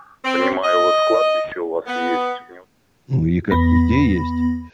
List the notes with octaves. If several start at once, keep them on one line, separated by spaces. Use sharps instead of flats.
C4
D#5
B3
E2 B3 B5 A#6